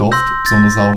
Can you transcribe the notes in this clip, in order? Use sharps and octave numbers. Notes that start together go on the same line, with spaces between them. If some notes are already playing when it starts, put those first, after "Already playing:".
C6 E6 G6 A#6
A6